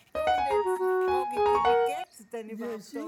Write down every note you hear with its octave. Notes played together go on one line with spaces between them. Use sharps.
D#5
F#5
G#5
G#4 A#5
F#4
F#4
G#5
G#4 G#5
A#5
C#6
A#4 F#5